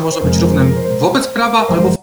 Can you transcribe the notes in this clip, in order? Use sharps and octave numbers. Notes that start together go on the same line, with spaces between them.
C5
F2 C3 F3 G#3 A#4
A#4
C5
A#4
C5
A#4
G1 G2 F3 G#3 C5